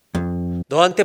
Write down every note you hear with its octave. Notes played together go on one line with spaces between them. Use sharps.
F2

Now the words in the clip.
너한테